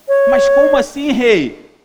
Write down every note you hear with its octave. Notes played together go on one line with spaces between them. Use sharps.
C#5